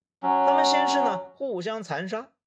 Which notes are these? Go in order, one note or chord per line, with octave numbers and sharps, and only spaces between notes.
F#3 C#4